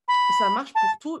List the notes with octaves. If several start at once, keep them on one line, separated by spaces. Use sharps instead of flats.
B5
A5